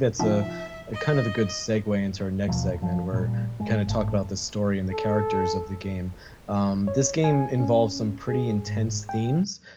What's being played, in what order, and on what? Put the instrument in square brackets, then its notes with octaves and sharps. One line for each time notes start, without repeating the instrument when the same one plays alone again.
[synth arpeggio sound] C3 D#3 F3 [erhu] E5
[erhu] D#5
[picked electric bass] D#2 B2 F3 F#3
F3
A#2 G3
G#3
G1 A2
[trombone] A4
[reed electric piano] C#5
G#5
C#4
G#4
G#2
G5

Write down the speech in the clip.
that's a, a, kind of a good segue into our next segment where we kind of talk about the story and the characters of the game. Um, this game involves some pretty intense themes.